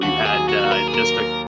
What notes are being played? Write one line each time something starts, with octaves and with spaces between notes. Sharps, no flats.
D#2 F#4
G#4
F#3
F#4
A#3
A#4
G#4
A#3 A#4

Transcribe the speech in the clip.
You had uh, just a